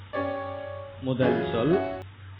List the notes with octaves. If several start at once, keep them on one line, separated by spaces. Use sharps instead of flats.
C#4 G4 C#5 D5
C#3 E3 F#3 F4 G#4
C#4 E4 F#4